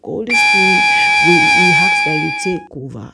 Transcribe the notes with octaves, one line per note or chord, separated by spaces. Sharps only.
G#5 D7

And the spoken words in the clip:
Holy Spirit, we, we ask that you take over.